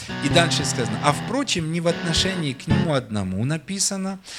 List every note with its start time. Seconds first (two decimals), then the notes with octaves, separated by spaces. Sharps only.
0.10 B2 F#3
0.31 E2 C3 G4
1.91 F#3 A3
2.70 F#2 C#3 G#3 C4 A4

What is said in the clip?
И дальше сказано, а впрочем, не в отношении к нему одному написано,